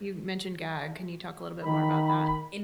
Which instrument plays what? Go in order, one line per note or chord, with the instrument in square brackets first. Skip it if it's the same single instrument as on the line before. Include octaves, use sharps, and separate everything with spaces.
[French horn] D#3 [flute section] B5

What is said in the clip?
You mentioned GAG. Can you talk a little bit more about that? In